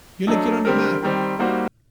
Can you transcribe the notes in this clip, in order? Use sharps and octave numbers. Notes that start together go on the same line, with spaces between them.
F#3 A3 D4 A4 D#5
D3 G3 C4 G4 A#4
D#3 G3 C4
G3 A#3 D#4 F#4 C5